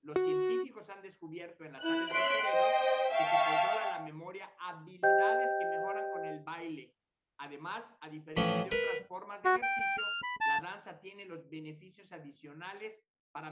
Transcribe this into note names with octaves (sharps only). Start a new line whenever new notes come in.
F#4
E4 F#6
C#5 E5 C6 F#6 B6 D7
C5 D#5 G5
E5 F5 G5 A5 C#6
G4 C5 D#5 G5 G6
A2 E3 F3 C#4
A#4 B4
F#4
G5
G5
F6
B5
A5